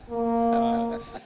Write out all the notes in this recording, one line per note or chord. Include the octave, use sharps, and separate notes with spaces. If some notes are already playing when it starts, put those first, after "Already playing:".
A#3